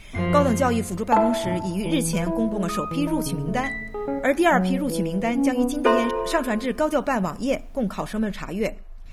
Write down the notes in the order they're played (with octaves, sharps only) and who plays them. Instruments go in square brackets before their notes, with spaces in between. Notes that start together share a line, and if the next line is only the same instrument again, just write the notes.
[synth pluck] F#2 C7 [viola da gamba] F3
[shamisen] E4 A5
[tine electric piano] E3
B4
E4
G#3
D#6
E3
D#4
C#3
A3
B6
G#4
C#4
[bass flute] F#3
E3
C#4
B3
[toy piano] F4 A4 C5 E5 A#5 C6